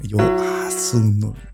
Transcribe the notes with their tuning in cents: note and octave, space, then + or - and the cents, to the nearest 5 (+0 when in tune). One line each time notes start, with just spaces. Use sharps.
F#3 +0 E4 +40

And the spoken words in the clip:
Yo, ah, no,